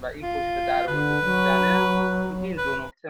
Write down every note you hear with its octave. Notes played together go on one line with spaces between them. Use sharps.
F4
D3 B4
F#3
B4